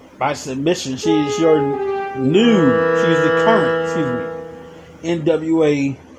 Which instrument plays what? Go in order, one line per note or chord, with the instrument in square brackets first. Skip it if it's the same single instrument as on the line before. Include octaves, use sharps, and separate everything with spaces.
[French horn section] G#4
G4
[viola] E3 A#4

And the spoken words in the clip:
by submission. She is your new, she's the current, excuse me, NWA